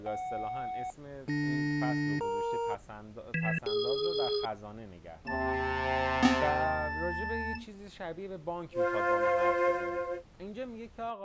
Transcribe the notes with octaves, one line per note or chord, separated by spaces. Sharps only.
F#5
D3 D4 A#6
A#4 A#5
E3
G#4
D#2 C3 A5 A6
B3 C4
F4 C5